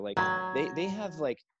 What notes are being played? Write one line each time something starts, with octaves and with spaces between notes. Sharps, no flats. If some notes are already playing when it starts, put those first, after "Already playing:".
F#3 A#5 G#6